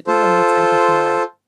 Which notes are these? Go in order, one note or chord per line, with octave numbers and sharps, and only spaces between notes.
F4 A4 C5